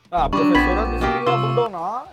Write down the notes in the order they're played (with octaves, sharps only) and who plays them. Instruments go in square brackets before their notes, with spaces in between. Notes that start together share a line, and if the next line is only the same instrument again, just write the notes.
[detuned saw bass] D#1
[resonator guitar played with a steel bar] F#3 D4 [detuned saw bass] G3 [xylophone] B5 [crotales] C#6 D6
[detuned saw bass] A#1 [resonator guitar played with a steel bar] F3 B3 C4 [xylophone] B5 G#6 B6
[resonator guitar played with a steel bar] B2 A#3 G4
[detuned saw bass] C3 [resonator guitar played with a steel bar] F4 [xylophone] C6 E7 [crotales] E6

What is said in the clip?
Ah, a professora disse que ia abandonar.